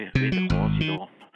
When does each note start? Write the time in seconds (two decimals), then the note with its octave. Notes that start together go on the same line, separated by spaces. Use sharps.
0.15 C3
0.32 F#3
0.50 G#1
0.81 D#3